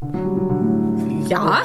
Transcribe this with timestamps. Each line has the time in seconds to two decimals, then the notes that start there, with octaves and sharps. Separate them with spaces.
0.02 D3
0.14 F#3
0.25 G3
0.37 F#3
0.49 D3
0.61 A2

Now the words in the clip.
Ja.